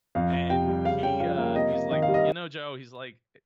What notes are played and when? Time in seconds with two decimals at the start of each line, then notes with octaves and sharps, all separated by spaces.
0.15 F2 F5
0.33 F2
0.50 C3 G5
0.68 G3
0.85 C#3 F5
1.03 C#4 G5
1.20 F3 F5
1.38 A#3
1.55 C3 D#5
1.73 A#3
1.91 D#3 D#5
2.02 F5
2.08 G3
2.14 D#5